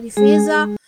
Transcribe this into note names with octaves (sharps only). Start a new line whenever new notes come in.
G#3 G#4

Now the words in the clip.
difesa